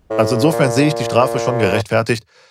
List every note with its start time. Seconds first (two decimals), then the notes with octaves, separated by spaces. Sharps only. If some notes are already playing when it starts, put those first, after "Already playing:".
0.10 A2
0.53 A#2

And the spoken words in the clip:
Also insofern sehe ich die Strafe schon gerechtfertigt.